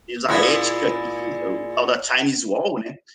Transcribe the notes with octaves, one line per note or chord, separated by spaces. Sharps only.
A#2 G#3 E4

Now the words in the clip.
a ética, aqui, o tal da Chinese Wall, né,